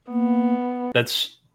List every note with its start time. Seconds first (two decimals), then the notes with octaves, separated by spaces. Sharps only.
0.11 A#3 B3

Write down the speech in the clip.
That's